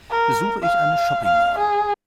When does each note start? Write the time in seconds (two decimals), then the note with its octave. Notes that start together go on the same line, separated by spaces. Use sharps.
0.10 A#4
0.62 F5
1.25 F5
1.59 G#4